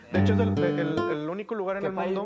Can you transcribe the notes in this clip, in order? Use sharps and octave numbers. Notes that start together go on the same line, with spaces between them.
G2
D3
F4